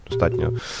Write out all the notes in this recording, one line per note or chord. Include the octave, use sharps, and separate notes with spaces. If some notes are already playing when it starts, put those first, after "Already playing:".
A#2 G4
F#4
A#2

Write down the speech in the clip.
достатньо